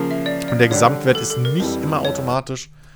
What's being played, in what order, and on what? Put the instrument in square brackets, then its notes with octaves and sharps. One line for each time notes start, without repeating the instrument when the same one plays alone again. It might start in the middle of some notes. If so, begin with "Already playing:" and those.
Already playing: [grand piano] C#3 F3 A#3
[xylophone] E5
D5
D5
[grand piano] D3 G3 D4 G4 [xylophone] C#5
[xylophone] A4
A4
A#4
[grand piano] F2 E3 G3
[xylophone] C#5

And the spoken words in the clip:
Und der Gesamtwert ist nicht immer automatisch